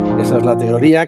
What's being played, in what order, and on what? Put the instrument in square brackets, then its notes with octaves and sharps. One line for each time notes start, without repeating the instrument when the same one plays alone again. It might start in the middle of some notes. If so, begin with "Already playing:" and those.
Already playing: [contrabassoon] G#2 [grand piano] F3
[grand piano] A#2
A#2